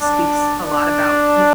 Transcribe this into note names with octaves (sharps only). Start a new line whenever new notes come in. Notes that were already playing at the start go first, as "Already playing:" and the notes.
Already playing: D4
D4